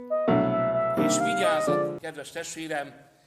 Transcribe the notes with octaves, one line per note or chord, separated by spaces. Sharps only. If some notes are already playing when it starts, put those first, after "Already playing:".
Already playing: B3
D#5
C2 B2 F#3 A3 D4 E5
E5
E5
C3 D#3 G3 A#3 D4 E5
F5
D#5
D3 F3 G#3 D5